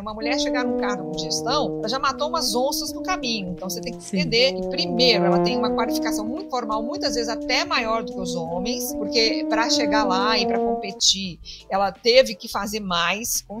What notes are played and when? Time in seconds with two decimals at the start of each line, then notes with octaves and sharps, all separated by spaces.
0.22 D4
0.59 B3
0.97 D#3
2.10 B3
2.47 D#4
2.86 D4
3.23 D#3
3.61 F3
4.36 F#3
4.74 F3
5.11 F3
5.49 B3
5.87 D#4
6.62 D4
6.99 D4
7.75 B3
8.13 B3
8.50 B3
8.88 D4
9.26 D#4
9.64 D4
10.02 B3
10.39 A#3